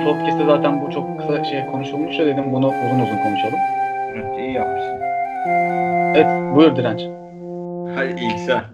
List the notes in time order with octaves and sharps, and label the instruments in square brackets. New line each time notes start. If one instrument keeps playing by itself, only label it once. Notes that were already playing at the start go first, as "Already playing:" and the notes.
Already playing: [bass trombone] E3 [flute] G#5
[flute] G5
[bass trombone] F3 [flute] G5
[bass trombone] D#3
C#3
[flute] G5
[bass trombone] C3
[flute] F#5
F5
G5
F#5
[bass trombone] F3 [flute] F5
[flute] F#5
F5
F#5
[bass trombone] F3
[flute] A5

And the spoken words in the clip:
podcast'te zaten bu çok kısa şey konuşulmuş da dedim bunu uzun uzun konuşalım. Evet iyi yapmışsın. Evet buyur Direnç. Hayır ilk sen.